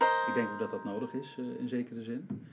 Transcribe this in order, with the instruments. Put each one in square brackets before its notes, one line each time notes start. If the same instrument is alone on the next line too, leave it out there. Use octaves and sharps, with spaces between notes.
[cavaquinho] A#4 C5 D#5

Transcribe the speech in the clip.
Ik denk ook dat dat nodig is, eh, in zekere zin.